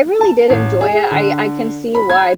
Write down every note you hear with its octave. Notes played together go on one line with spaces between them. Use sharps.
A5
A1
G#4
D3
B5
G#6